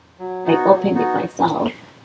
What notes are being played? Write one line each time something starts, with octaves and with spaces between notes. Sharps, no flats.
F#3
B3 D#4 F#4
F#3
B3 D#4 F#4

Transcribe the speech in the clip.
I opened it myself.